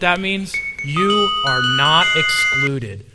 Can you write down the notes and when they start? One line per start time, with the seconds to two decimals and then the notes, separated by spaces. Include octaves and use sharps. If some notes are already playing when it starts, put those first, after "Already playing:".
0.54 C#7
0.79 C#7
0.96 D#6
1.10 F#7
1.47 F#6
1.64 F#7
1.85 F#7
2.01 C7
2.39 C7